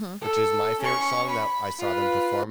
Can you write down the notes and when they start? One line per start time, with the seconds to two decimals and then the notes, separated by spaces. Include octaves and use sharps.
0.21 A4
0.80 C#4 C#6
1.29 B5
1.78 F4 B4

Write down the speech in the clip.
which is my favorite song that I saw them perform.